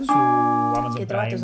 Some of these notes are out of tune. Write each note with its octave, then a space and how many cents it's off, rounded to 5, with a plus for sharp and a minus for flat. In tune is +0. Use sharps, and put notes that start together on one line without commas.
D4 +0 G#5 +0 D6 -5